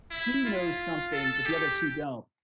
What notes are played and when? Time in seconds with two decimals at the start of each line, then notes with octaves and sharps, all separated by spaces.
0.11 E4
0.45 F4
1.12 A4
1.46 G4